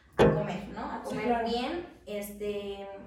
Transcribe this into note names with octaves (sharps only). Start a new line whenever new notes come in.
C#2 C3 D#3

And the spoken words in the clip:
a comer, ¿no? A comer bien, este,